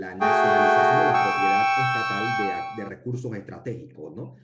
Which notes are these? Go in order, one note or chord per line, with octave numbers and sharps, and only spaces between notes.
A3 F#4 G#4 G5
G5 C#6 E6